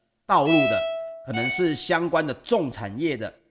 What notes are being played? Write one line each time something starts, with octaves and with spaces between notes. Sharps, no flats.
E5
F#5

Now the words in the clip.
道路的，可能是相关的重产业的